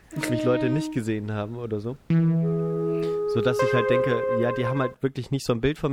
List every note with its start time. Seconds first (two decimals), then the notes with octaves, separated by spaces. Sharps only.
0.13 D#4
2.10 D#3 E3
2.41 G#4
3.59 C5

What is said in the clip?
mich Leute nicht gesehen haben oder so so dass ich halt denke ja die haben halt wirklich nicht so ein Bild von